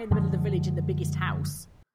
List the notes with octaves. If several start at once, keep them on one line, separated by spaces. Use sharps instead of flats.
F#2 D3 F3 G#3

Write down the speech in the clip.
in the middle of the village in the biggest house.